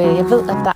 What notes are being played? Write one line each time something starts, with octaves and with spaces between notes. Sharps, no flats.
E2 F#3 F#4
C#3 G#3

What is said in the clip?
øh, jeg ved, at der